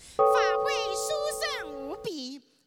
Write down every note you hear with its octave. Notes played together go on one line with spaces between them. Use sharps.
A4 B4 C#5 G5 C#6 D#6